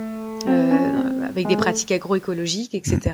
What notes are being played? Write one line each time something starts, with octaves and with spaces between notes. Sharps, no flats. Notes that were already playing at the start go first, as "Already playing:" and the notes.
Already playing: A3
C4
C#4
C4
G#3
A3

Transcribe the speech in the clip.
Euh, avec des pratiques agroécologiques, etc.